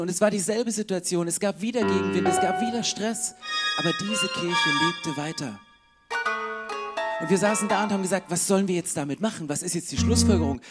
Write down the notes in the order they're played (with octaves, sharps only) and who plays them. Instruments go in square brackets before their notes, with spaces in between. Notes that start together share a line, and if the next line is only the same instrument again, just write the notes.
[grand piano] G2
F#4
F#5
[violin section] D#6 G#6 A#6
C5 F6
A#5 D6 G#6
[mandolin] A#4 A#5 C#6 F#6
A3 C#6 D#6 F#6
G#4 C#5
E4 E5 A5 A#5
A#4 C#5 E5 E6
D4 F5 A#5 C6
[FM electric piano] F2 [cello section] A#3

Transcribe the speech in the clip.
Und es war dieselbe Situation. Es gab wieder Gegenwind, es gab wieder Stress. Aber diese Kirche lebte weiter. Und wir saßen da und haben gesagt, was sollen wir jetzt damit machen? Was ist jetzt die Schlussfolgerung?